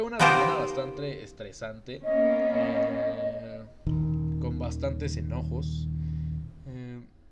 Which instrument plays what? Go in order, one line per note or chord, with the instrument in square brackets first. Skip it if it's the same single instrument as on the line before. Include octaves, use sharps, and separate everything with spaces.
[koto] B3 D#4 F4 G4 A#4 C5
[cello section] A#3 B3 C#4 [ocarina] D#5
[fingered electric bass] D#1 D#3